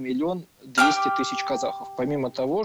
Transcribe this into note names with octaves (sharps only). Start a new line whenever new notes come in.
G4 G5 D6 F6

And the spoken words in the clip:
миллион 200 тысяч казахов. Помимо того,